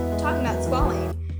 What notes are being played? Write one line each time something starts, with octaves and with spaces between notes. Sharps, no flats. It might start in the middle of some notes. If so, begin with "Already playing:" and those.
Already playing: F#2 E3 G#3 B3 B4 E5
G#3
B3
F#2
E3
E1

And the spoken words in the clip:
talking about squalane,